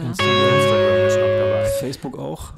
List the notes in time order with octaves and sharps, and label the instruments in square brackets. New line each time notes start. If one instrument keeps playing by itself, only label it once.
[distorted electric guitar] G#2 [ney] F#4 [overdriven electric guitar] C#5